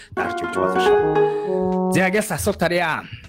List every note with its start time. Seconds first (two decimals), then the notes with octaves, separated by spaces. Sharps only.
0.17 F#4
0.24 F4
0.44 F4
0.55 F#2 F#4
0.75 F#4
0.86 G#4
1.01 D#3
1.15 G#4
1.46 F#3